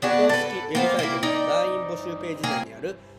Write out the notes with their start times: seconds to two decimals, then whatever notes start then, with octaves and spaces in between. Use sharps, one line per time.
0.02 B3 D4 F#4 G#4
0.29 A4 B4
0.75 A#3 B3 C5
0.99 A#3 E4
1.23 D#4 D5
2.43 A#3 G#4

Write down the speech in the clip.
公式ウェブサイトの団員募集ページ内にある